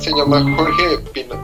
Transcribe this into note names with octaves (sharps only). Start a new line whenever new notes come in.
B5
C#3
C7
D6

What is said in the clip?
se llama Jorge